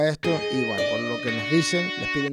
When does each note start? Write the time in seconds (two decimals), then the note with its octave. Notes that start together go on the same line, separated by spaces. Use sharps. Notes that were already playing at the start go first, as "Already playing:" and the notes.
0.24 G#4 D#5
0.78 D4 D5
1.28 F#4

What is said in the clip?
a esto y, bueno, por lo que nos dicen, les piden